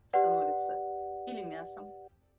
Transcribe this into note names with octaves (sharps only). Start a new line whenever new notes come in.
G4 B4 D5 F#5